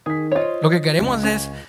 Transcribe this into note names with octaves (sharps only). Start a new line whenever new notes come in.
D#3 G#4 B6
F4 C5 C#5 D#5
C#2
C#4